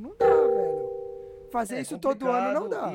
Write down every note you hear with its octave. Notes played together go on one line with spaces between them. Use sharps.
G4 A#4 B4 G5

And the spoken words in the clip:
Não dá, velho. Fazer é isso todo ano não dá.